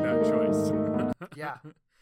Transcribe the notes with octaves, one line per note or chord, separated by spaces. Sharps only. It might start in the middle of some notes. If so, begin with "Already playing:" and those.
Already playing: G#2 D#3 G3 D#4
A#3
A3
G#2 D#3 G3
A3
B3